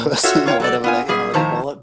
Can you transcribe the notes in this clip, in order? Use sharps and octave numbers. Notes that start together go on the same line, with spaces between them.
F4 F#4 A4 C#5 E5
A#3 F4 C#5 G5
F#3 A4 D5
B3 F4 G#5
F#2 G3 G#4 E5
A2 D#3 F3 C5 A5 A#5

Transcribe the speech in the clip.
person or whatever they, you know, what they call it.